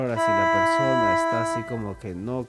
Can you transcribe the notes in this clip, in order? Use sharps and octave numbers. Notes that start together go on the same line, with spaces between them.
E4 B5